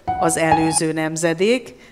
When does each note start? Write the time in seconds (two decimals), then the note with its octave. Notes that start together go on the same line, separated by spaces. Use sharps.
0.08 F#5
0.51 G#5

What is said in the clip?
az előző nemzedék,